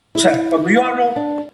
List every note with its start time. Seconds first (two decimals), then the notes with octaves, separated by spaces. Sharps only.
0.15 E4
1.16 D4